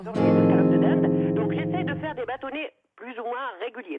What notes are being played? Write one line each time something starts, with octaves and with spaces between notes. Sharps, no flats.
F2 A2 D#3 C4 G#4 A4